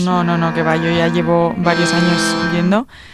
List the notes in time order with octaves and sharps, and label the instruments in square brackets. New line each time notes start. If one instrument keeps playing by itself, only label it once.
[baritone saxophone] F2 [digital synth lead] A#3
[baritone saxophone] C3 [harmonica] E3 [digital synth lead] G#3